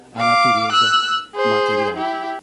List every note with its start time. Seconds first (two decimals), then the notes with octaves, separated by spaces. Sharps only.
0.18 F5 D6
0.72 E6 F#6
1.35 G#4 C5
1.97 E4 G4